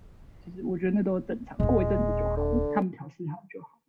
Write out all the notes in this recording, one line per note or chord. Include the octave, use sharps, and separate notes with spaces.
D#1 G#3 C4
D3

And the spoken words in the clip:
其实我觉得那都正常，过一阵子就好，他们调试好就好。